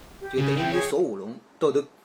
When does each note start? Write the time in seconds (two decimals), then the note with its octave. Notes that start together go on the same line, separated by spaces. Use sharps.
0.21 G4
0.38 C#3 G#4
0.57 C4 E4 G5
0.73 G#4 C#5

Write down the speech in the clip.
就等于是锁五龙，到头